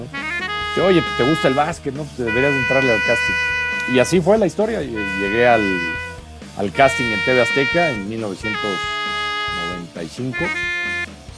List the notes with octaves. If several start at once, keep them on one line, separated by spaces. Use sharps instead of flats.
C#4
D#4
F4
F#4
G#4
B4
B4
A#4
A#4
G#4
F4
D#4
F4